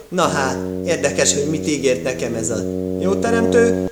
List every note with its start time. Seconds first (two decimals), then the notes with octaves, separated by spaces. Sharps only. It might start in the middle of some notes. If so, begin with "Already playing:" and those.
0.21 F#2
0.97 F#2
1.73 E2
2.50 F#2
3.26 F#2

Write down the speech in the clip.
na hát, érdekes, hogy mit ígért nekem ez a jó teremtő,